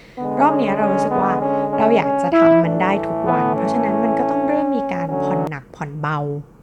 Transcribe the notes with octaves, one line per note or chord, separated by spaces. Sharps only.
D3 G#3 B3
C#4
C#4
B3
C#4
C#4
C#4
E4
A2 E3 A3 D4
B3
C#4
D3 F#3 A3 C#4